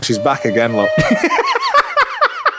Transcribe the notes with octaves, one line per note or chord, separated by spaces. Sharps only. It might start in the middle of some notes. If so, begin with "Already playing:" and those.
D5
D5
D#5